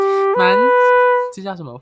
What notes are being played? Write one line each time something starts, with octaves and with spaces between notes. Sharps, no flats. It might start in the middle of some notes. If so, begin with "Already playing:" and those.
Already playing: G4
B4